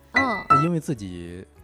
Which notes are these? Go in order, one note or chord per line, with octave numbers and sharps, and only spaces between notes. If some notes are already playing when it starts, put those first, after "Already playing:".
B6
E6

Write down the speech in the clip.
嗯，因为自己。